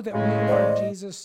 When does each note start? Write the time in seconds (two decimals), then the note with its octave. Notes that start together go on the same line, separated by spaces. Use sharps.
0.13 A2 C#3 G#3
0.48 C5 D5 D#5